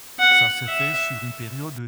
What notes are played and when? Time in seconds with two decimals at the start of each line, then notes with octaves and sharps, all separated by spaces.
0.19 F#5
0.67 E5